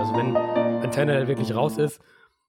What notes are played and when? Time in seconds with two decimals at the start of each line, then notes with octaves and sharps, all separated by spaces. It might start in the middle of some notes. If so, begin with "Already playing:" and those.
Already playing: A#2 A5
0.14 A#2 A#5
0.35 D#5
0.56 A#2 D5
0.97 A#2
1.38 A2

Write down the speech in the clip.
Also wenn, wenn Tannehill wirklich raus ist,